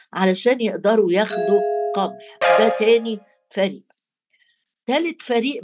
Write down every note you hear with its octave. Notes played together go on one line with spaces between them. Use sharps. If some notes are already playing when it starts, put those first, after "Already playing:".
G#4 E5 F5
C5 D5 D#5 F5 G#5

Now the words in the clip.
علشان يقدروا ياخدوا قمح. ده تاني فريق. ثالث فريق